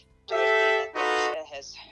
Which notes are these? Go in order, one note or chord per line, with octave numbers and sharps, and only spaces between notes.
G4 A4 E5
D#4 F4 F#4 A4 B4 D#5